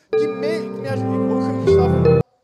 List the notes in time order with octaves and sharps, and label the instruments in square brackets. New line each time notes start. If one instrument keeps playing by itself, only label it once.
[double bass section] C3 G3 A#3 [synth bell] A4
[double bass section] A2 G3 C4
[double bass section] F2 C3 E3 G3 [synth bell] G4
[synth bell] A#4